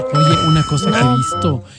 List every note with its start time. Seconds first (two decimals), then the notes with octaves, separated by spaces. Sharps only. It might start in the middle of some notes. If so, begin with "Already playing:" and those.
0.15 E6